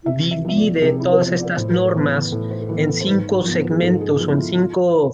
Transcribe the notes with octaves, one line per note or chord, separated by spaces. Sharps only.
C3 E5
E5
F3 B3 E5
D5
C3 G#4
E4
F3 B3 F4
D5
A2 C5
B4
A4
E3 B3 B4
A2 A4
C5
A4
E3 B3 B4
A4
C5
G#2 B4
F3 B3
G#4
G#2 A4
G#4
G#4
F3 B3 F4
E4
F4
F4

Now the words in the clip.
divide todas estas normas en cinco segmentos o en cinco